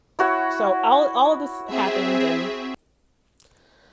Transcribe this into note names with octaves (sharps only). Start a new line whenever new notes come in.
E4 F#4 C#5
C4 G#4 E5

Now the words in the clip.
so all all of this happened, and